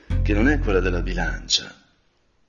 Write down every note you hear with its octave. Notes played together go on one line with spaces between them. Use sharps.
F1 C4